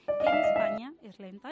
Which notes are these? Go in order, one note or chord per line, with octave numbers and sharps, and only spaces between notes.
D5
D#5
F5
E5
D#5
E5